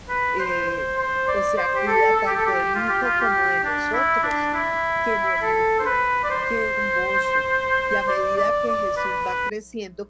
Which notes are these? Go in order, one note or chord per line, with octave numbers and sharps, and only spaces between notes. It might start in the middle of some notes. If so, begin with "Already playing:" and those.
B4
C5
C5
C5
D5
C5
G4
A4
A4
G4
A4
G4
F4
G4
F4
G4
D4
E4
D4
E4
A4
C5
B4
D5
C5
D5
D5
D5
B4